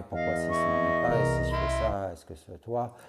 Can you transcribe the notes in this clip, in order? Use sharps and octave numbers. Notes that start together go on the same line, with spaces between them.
E2 D#5 F5
E4 C#6
C2 A#4
E4 C6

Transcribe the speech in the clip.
Et pourquoi si ça en est pas? Et si je fais ça, est-ce que c'est toi?